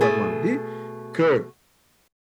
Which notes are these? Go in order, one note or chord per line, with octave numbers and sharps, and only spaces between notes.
B2 A3 G#4